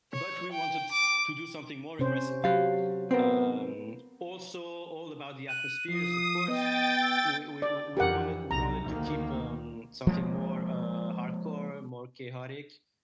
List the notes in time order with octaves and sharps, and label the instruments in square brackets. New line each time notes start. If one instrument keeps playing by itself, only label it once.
[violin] C#5
G5
D6
[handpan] C3 C#4 C5
[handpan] F#3 [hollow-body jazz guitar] G4 F5
[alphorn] B3 [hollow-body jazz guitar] C4 A#4
[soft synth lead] F#6 [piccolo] D#7
[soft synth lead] F3 [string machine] D#6 [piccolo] C7
[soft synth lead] B3 [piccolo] D#5 [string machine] G5 A6
[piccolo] E6
[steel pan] D5
[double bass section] F2 E3 [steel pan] G4 A#4 F#5
[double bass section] B1 C3 F#3 [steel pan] A#5
[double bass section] D2 D#3 A#3
[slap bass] F3 G#3 A#3